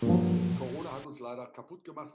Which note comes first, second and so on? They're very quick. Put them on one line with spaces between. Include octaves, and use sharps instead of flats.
A#2 G2 F3 F#3